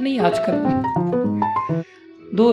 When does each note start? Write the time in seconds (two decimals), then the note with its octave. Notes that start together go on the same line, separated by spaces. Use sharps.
0.20 G#4
0.32 E5
0.52 D4
0.65 C4
0.84 A#5
0.96 F3
1.12 B3
1.24 G#2
1.42 A5
1.56 C6
1.69 E3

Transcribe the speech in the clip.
नहीं आजकल। दो